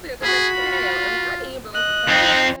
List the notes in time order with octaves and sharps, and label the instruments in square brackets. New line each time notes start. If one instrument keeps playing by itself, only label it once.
[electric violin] F#4 B5 [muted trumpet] G#4
[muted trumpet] F4
[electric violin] D#5 F#6
[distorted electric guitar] F2 C4 [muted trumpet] D#4